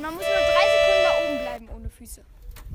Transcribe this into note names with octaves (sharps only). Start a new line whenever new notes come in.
D5 E5